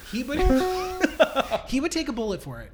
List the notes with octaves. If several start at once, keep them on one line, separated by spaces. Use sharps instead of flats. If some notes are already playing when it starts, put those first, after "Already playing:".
F#4
C4
F#4